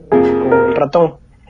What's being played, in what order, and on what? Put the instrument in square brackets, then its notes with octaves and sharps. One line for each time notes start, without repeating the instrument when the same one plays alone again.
[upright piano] F2 C3 F3 A#3 [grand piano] G#4
[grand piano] A#4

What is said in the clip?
con el ratón